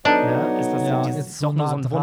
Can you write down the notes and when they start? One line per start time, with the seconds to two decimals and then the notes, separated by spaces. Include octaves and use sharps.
0.05 F#3 B3 D4 D#4 A4 D5